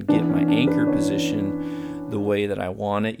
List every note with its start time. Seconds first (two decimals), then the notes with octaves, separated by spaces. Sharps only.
0.08 E3 B3 D4
0.29 C#4
0.48 D4
0.67 B4
0.87 E3 B3 C#5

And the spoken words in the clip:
get my anchor position the way that I want it.